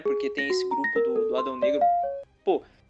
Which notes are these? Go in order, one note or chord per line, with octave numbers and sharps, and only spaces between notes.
G#4
A#6
F#4
A#5
A#6
A#4
A4
C6
D5
F5
C#5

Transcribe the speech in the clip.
Porque tem esse grupo do, do Adão Negro. Pô,